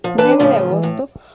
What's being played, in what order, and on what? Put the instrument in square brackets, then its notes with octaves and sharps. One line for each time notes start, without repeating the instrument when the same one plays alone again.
[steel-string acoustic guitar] F3
[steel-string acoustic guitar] E3 B4 A5 [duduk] D4
[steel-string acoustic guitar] A2 C#3 F3
[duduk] E3
[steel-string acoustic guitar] A2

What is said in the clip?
9 de agosto,